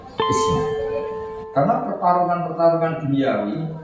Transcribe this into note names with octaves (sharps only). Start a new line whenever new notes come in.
A4 C6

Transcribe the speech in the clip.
Islam. Karena pertarungan-pertarungan duniawi